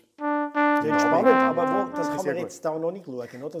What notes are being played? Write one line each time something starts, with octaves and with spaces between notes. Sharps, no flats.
D4
D4
D4
C4
C4
D4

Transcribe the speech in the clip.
in Klingt spannend, aber wo, das kann man jetzt da noch nicht schauen, oder?